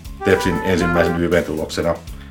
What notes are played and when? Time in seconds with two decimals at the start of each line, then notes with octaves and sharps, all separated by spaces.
0.21 G4
0.35 B4
0.51 A4
0.81 F4
0.95 G4